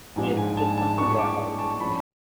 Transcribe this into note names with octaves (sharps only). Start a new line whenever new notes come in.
G#2 F3 G#3 D4 F4 G#5
G#5
A5
A5
A2 G#3 D4 F#4 B4 C#6
D6
A5
F3 A3 C#4 B5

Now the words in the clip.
it's just something that like